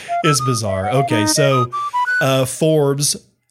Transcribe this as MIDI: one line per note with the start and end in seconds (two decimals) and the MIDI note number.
0.09 0.21 77
0.24 0.35 88
0.39 0.56 87
0.66 0.80 76
0.83 0.93 78
0.95 1.09 77
1.10 1.32 63
1.36 1.49 75
1.51 1.64 87
1.73 1.88 86
1.93 2.04 83
2.06 2.21 90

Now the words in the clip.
is bizarre. Okay so uh, forbes